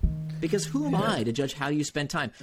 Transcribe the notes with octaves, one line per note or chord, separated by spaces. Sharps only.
D#3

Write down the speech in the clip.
Because who am yeah. I to judge how you spend time?